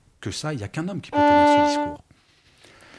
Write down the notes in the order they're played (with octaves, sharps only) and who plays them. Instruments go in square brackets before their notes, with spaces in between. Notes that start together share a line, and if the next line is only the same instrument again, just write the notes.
[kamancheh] D4